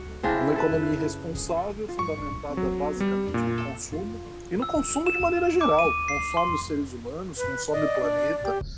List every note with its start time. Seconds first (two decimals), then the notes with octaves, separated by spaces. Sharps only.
0.23 C#3 C4 D4 E4
0.56 A4 B4
1.99 C#6
2.57 F#3
3.00 G3
3.34 A#2
4.62 E6
5.06 E7
5.61 D6
5.79 D#7
6.08 C7
6.37 C6
7.37 B4
7.72 D5 D#5
8.02 D4
8.44 G4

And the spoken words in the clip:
uma economia irresponsável, fundamentada basicamente no consumo, e no consumo de maneira geral. Consome os seres humanos, consome o planeta,